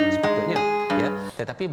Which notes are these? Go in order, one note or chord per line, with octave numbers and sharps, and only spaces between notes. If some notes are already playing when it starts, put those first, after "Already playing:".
Already playing: D#4
G#3
G#4
G2